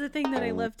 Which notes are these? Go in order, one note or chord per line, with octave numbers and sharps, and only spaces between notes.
D#4
F#2 A3 C#4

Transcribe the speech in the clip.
a thing that I loved